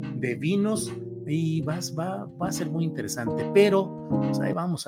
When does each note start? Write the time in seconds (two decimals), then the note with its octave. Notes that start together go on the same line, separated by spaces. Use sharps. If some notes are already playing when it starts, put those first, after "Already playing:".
Already playing: C3 D#3 G#3 C#4
0.75 A#2 F#3 A#3
1.58 C3 F3 C4
2.42 D#3 A#3 C#4
3.26 D#3 A#3 D#4
4.10 C#3 G#3 C4 D#4